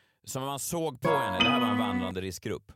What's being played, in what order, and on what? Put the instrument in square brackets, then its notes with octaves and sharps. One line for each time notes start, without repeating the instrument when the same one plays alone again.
[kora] A#3 E4 C#5
[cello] B3 [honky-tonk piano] D#6 D#7 F#7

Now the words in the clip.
som man såg på henne, det här var en vandrande riskgrupp.